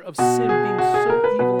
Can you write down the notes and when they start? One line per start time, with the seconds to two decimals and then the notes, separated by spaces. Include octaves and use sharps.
0.18 B2 F#4
0.49 G#4
0.78 F#4
0.94 G#4
1.10 A#4
1.24 B4
1.39 B2 B4